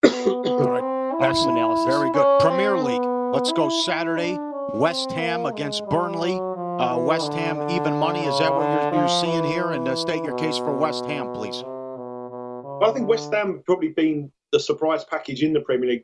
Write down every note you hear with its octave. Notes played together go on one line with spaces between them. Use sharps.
B3
B3
C4
E4
C#4
C4
B3
E4
E4
D4
C#4
C4
A#3
G#3
G3
F#3
F3
E3
D3
D3
C#3
D3
F3
E3
B2
C3
B2
B2
C#3
D3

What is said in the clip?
All right. Awesome Excellent. analysis. Very good. Premier League. Let's go Saturday. West Ham against Burnley. Uh, West Ham even money. Is that what you're you're seeing here? And uh, state your case for West Ham, please. Well, I think West Ham have probably been the surprise package in the Premier League